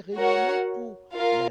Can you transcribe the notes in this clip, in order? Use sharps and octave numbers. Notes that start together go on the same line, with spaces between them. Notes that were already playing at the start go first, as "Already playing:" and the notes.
F#4 A#4 C#5 F#5
F4 A#4 F5